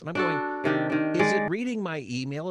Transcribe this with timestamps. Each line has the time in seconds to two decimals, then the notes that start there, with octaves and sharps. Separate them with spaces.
0.15 D4 F#4 A4
0.64 C3 D#3 D4 G4
0.90 D#3 D4
1.19 G#3 D5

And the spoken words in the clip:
And I'm going, is it reading my email?